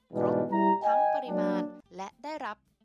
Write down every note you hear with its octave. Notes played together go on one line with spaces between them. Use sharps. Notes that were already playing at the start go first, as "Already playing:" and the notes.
E2 G#2 B2 G3 D4
G3 E4 G4 A#5
D#5 G5 G#5
F#3 A#3 D4